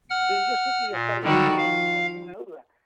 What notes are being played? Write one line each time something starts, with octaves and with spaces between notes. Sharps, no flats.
F#5 F6
A#2
D3 D#3 F#3 G3 F#4
F3 F5